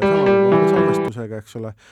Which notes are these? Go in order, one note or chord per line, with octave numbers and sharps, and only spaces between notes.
G3
G3
E3
E3